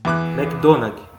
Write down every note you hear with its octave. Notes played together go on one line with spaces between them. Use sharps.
E2 E3 D6 F#6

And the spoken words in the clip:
McDonagh,